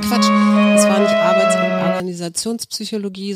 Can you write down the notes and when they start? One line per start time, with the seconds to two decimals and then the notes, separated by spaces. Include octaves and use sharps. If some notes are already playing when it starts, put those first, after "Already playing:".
Already playing: G#3
0.14 C#5
0.55 D#5
0.97 E5
1.37 F#3